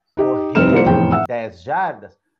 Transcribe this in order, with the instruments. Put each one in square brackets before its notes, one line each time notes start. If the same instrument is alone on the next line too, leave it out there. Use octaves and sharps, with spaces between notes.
[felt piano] D#4 G4 D#5
F1 G2 C4 D#4 F6 E7
C2 F3 A#3 C5 C#7
F1 E2 A2 G#4 C5 G5
E5 F#5 E6